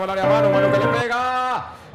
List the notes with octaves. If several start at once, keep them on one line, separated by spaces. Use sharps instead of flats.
C2 D4 D5
C4 C5
A#2
C5
A#3 A#4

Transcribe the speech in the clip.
del área mano, Manu que le pega.